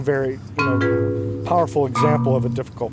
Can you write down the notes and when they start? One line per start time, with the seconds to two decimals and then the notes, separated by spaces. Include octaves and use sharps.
0.59 G#2 C#4 F6
0.81 F4 G#4 B4
1.95 B2 A#3 B5 D6